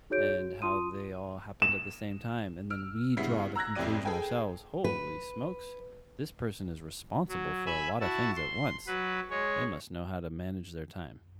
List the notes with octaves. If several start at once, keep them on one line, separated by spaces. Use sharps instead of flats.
D#4 F#4 G#4 C#5 G6 D7
F#4
F4 A5 C6 D#6 D#7
E7
E6 F6 D7
G2 C#3 B3 E4 B6 C7
A#5 E6 F#6 G#6 A#6
A1 F2 A2 G4 D5 D#7
G#4 A4 B4 G5 G#5
B4
F#3
E5 G#5 B5
E4 F#4 A5
C6
F#3 B4
G#3 C#5